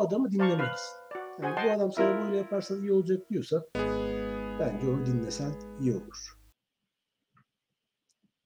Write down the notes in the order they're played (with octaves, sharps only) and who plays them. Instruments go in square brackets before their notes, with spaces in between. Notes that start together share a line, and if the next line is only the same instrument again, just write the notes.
[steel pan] C5 D5 F5 A5 A#5 C#6
B4 F5
F#4 D5
F#4 G#4 C5 F#5 G#5
D#5 F#5 G5 A5 C6
[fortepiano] E4 F4 A#4 E5
[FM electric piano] G#1 [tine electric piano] G#3 B4 [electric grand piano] B3 G#4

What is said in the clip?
adamı dinlemelisin. Yani bu adam sana böyle yaparsa iyi olacak diyorsa bence onu dinlesen iyi olur.